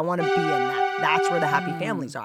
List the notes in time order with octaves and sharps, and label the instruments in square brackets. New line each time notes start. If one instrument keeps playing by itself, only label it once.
[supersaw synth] G4 F#5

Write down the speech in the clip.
want to be in that. That's where the happy mm. families are.